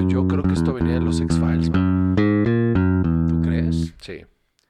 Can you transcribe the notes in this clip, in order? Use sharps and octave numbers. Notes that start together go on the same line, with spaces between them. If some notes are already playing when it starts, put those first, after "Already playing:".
Already playing: F#2
F#2
E2
E2
E2
F#2
G#2
A#2
F#2
E2